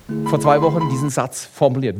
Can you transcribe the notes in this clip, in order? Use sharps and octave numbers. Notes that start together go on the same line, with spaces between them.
D3 A3 E4 G#4
B5
C6
B5
B5